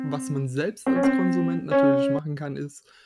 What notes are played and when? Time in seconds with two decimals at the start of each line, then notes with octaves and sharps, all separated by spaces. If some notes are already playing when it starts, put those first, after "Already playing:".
Already playing: C4
0.86 C4
0.95 C#4
1.03 C4
1.71 C#4